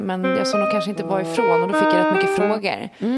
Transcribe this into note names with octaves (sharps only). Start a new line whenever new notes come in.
C4
D#5
E3
A#4
D#4
G4
G#3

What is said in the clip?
Men jag sa nog kanske inte var ifrån och då fick jag rätt mycket frågor.